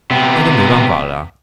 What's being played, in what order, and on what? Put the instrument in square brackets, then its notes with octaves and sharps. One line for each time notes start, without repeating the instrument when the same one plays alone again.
[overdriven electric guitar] C3 B3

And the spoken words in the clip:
那就没办法了、啊。